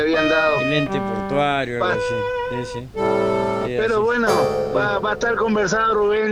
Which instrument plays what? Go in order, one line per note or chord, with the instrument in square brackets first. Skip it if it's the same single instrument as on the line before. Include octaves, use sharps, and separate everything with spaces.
[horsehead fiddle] D#5
G3
[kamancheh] B4
[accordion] A2 C3 G3 A4
[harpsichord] D2 G#2 A3 C#5 G5 D6